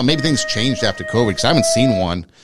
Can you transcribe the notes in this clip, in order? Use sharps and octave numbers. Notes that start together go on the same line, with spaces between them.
D#5
D#5
F5
E5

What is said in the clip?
maybe things changed after COVID because I haven't seen one